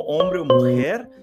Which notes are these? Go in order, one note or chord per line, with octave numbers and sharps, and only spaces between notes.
C#5
B2 C5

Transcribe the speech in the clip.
hombre o mujer,